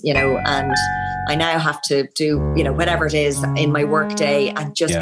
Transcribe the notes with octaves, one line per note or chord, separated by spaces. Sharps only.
F#1 G2 A#2 F#5 B6 D7 D#7
G#5 G6 A6
D2
C#3
G#3